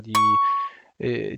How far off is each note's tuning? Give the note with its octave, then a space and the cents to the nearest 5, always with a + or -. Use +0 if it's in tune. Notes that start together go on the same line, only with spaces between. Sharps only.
C#6 +10